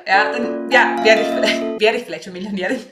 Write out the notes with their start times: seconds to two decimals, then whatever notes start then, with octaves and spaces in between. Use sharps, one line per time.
0.13 C#4 F#4 A4 D5
0.43 A#3 C#4 F4
0.72 A#3 C#4 F4 G#5
0.98 F5
1.02 A#3 C#4 F4 E5
1.17 D#5
1.32 A#3 C#4 F4 E5
1.62 A4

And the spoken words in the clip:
Ja, dann ja, wäre ich vielleicht, wäre ich vielleicht schon Millionärin.